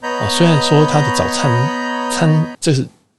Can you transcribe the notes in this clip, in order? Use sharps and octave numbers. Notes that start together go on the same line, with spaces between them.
B3 C#5 D#5 A#5 B5 G6